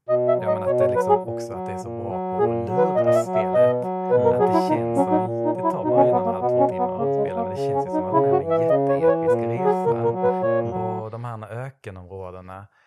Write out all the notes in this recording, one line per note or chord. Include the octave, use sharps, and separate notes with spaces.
B2 D#5
E5
F#3
D#5
B2 C#5
C#5
F#3 B4
G#4
A#2
F#3
A#2
F#3
A#2 G#4
F#3
B4
A#2 D#5
D#5
E5
F#3
E5
B2 D#5
F#3
B2 B4
A#4
F#3 G#4
E4
A#2 D#4
F#3 C#4
D#4
A#2
D#4
F#3
E4
B2 D#4
C#4
F#3 B3
A#3
B2 B3
C#4
F#3
B3
C#3 A#3
G#3
F#3
A#3
C#3
C#4
F#3
D#4
C#3 E4
F#4
E3
E5
C#3 D#5
C#5
E3 B4
C#5
A#2 B4
F#3
G#4
A#2 A#4
A#4
F#3
B4
A#2 C#5
F#3